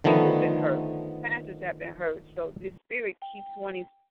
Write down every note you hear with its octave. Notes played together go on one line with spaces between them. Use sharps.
D3 D#3 F3 A3 B3